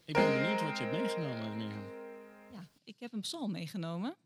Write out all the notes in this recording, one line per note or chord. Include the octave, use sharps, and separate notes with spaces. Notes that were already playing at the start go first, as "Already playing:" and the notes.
G#3 C4 A#4